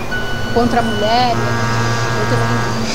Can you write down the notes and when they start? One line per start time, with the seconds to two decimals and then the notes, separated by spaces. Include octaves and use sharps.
0.11 F#6
1.32 A#2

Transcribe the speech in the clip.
contra a mulher. Eu também